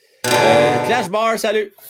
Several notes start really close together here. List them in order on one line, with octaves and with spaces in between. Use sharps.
B2 F2 D3 G#2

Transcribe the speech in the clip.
Euh, Clash Bar, salut!